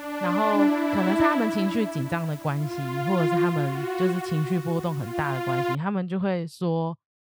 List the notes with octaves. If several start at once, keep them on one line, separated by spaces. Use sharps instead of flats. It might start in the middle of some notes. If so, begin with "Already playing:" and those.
Already playing: D4
E4
F4
F#4
F4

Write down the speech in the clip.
然后可能是他们情绪紧张的关系，或者是他们就是情绪波动很大的关系，他们就会说，